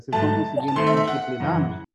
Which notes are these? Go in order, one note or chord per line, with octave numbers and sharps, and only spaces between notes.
G#2 F#3 A3 A5
A5
D#3 A3 C4 C6
E5
E5
F#5
F#2 C#3 E3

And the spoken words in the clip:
Vocês estão conseguindo se disciplinar, não?